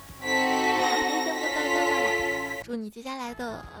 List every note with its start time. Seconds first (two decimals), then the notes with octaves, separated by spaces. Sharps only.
0.23 C4 D#4 F#4 A4 B6
0.51 B6
0.79 A#6
1.07 A#6
1.35 C#4 F4 A4 B6